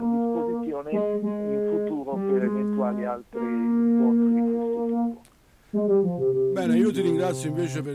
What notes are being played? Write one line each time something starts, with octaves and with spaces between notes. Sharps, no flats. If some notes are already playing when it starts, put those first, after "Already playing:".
Already playing: A#3
G#3
G#3
G3
G#3
A#3
G#3
G3
F3
C3
C3
A#2
C3